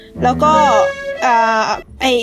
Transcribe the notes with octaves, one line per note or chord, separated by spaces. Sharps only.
E2
C#5
E5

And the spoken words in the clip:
แล้วก็เอ่อไอ